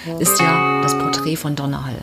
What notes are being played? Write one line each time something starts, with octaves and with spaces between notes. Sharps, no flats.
E3
G3 C4 A4 D5 D#6
C#3 C#4 F#4 G#4 C5